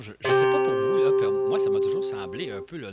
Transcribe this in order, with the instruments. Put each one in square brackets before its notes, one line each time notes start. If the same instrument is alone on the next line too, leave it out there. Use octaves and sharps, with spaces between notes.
[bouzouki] C3 G4